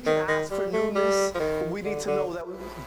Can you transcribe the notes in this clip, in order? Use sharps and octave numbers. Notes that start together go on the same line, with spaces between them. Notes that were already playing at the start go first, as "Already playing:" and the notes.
D#3
D#3
G3
A3
G3
F3
D#3
D3
D3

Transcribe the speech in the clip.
can ask for newness. But we need to know that